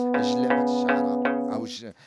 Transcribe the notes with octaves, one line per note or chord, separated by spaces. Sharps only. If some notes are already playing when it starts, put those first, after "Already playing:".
Already playing: B3
C#3
C#3
C#3
C#3